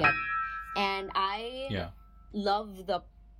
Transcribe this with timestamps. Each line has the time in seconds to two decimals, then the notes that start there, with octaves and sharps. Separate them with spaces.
0.04 E6 G6 G#6 A#6 D7 D#7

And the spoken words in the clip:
get. And I Yeah. love the